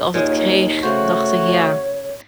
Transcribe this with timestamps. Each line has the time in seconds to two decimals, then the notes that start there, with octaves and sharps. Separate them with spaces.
0.14 D#2 A#2 G#3 C#5
0.83 C#3 A3 F#4 C5 C#5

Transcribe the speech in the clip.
altijd kreeg, dacht ik ja.